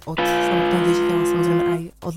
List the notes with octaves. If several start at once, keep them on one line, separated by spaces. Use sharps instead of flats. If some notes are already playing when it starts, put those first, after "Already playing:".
F4 B4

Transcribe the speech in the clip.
od samotného dieťaťa, ale samozrejme aj od